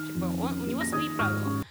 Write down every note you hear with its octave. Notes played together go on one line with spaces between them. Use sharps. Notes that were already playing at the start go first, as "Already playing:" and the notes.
Already playing: D#3 F6
F2
C#4
A#3
A#6
D#3 D#6 G#6
G#2 C#6 F6
C#4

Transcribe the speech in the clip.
Типа, он, у него свои правила.